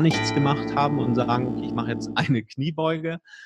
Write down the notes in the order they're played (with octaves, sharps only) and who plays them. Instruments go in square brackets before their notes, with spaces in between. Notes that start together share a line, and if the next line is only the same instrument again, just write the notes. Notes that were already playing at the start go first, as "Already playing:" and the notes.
[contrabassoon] A#1 [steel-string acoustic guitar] A2 G5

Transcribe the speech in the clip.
nichts gemacht haben und sagen, okay, ich mache jetzt eine Kniebeuge